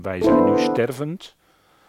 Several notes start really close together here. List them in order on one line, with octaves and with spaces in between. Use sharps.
A4 E4 C5 D4 B3